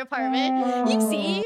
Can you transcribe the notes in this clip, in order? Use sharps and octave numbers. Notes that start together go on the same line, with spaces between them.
C4
B3
A3
G#3
G3